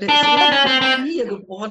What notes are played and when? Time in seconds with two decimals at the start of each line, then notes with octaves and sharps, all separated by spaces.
0.09 D4
0.23 D4
0.37 D4
0.52 C#4
0.67 C4
0.81 C4